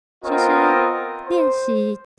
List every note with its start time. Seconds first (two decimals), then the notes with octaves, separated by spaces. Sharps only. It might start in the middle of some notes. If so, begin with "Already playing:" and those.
0.24 B3 C4 F4 A#4 D#5
1.25 C5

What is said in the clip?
其实练习